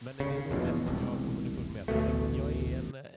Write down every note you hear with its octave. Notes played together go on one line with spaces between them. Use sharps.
C#3
F1 A#1 E2 B2
E1 C2
A1 D2 B2 A3